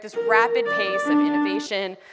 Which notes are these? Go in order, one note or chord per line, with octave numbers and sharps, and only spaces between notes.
A#4
D5
D4